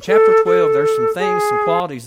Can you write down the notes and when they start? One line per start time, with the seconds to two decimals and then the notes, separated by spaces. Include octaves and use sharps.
0.08 A4
0.45 A4
1.19 G#4